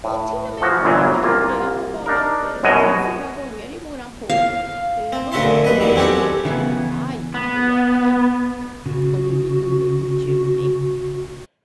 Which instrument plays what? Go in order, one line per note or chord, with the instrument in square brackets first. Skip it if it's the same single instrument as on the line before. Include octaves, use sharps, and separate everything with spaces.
[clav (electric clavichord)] A2
E3 F3 F#4
G1 A#2 E3 F#3
C2 A#3 F4
D4 D#4 A#4
C2 F#2 B2 F#4 D#5 G#5
[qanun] F5
[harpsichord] C4
D2 C#3 F#4 E5 A5 C6
F#2 D3
D#2 B4 D#5
E2 D#3 F#3 G3
C4 C#4 F#4 G4 A4
[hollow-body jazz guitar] C#3 E3 B3
[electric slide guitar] B3
[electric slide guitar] C#3 [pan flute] F#4